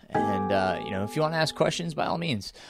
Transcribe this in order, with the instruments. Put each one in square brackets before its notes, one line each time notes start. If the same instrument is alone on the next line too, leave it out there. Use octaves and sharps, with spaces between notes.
[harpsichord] D#3 A3 [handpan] B3 G4 A4 [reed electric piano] G#5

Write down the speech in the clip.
And, uh, you know, if you want to ask questions, by all means.